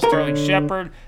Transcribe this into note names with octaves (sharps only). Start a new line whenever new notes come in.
A#4
D3 C#5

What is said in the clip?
Sterling Shepard.